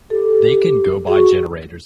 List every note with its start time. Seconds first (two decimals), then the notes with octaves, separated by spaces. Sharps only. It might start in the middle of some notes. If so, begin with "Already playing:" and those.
0.10 G4 A4
1.07 F#4 G#4